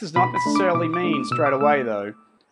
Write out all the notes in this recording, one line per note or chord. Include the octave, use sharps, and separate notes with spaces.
B2 B5
B5
A3 D4
D6
B2 D6
D6
A3 D4
D6
B2 E6
D6
A3 E6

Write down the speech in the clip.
does not necessarily mean straight away, though,